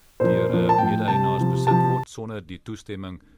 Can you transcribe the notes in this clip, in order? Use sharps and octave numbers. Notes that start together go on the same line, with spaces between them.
A#2 F3 C5
A#2 F3
A5
A2 F3 G5
C3 G3 A5
C3 F3
C3 F3 A5